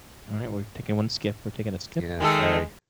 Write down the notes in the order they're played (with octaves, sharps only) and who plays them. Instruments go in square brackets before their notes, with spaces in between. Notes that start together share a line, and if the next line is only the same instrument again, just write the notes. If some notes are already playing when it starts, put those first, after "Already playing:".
[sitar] D#3 A3 A4 [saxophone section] G#3